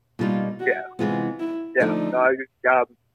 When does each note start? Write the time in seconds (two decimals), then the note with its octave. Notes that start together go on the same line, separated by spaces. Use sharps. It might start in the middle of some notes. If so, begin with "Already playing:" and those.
0.19 B2 G3 A#3 D#4 F4
0.60 F#4
0.99 C3 E3 G#3 B3 F4
1.40 E4
1.79 D3 F3 A3 D4 D#4